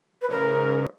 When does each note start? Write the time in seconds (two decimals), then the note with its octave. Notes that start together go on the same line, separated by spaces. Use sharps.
0.22 B4
0.30 C#3 A#4